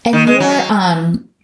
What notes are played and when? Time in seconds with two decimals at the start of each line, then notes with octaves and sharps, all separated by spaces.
0.13 D#3
0.27 G#3
0.40 F#3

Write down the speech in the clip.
And your um